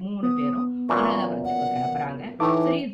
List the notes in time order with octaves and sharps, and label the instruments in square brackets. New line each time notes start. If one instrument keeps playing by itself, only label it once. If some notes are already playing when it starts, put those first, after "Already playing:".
[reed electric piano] B3 [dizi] D#6
[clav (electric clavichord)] F#2 A#2 E3 [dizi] C#6
[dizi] F#5
[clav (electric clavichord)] A2 A3 [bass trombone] E3 [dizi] D#4 [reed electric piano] D6